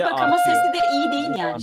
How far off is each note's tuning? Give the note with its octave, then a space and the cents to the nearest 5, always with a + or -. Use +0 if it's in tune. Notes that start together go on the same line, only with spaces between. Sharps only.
F5 +20
F5 -10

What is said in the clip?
bakıma artıyor. sesi de iyi değil yani